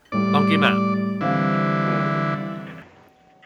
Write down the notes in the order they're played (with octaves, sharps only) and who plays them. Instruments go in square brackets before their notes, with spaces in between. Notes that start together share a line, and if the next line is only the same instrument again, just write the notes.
[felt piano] A2 G3 [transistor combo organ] D5
[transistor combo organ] D3 E3 [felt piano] G3 C4 F5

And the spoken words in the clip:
kim à? Hmm.